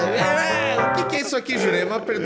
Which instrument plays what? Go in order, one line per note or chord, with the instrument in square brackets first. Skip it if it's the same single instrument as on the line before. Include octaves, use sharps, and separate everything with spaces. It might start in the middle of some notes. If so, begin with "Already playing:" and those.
Already playing: [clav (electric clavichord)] A2 F#4
F#3
A2
C3 G3 G4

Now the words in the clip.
É, o que, que é isso aqui, Jurema Preta?